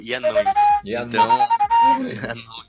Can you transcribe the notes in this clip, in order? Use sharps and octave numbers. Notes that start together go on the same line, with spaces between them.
D#5
D#5
G5
G#5
A#5
A#5
G#5
A#5
G#5
A#5